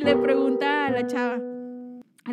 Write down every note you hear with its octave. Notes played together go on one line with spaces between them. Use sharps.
B3 G4 A#4
B3